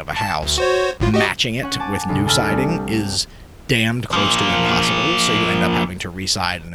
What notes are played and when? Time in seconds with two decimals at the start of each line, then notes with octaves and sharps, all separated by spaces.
0.16 A5
0.42 D2
0.58 F#4 C5 C#5
1.00 G#1 A2 F4
1.14 F#4 G4 D#5
1.63 C#4 F#5
1.79 G#5 A5 D6
2.09 D2 G#2 C3
2.26 G#5 A5 B5 E6 F6
2.48 C2 G3 C4
4.13 F3 A#3